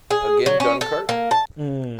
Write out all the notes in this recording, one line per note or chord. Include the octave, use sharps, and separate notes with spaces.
G#4
F#3
C#4
A4
A#3
A5